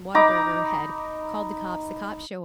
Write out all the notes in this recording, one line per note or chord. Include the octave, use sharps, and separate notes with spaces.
D#4 A#5 B5 D6